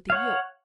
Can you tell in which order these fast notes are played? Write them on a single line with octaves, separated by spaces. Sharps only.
F5 C#5 F#5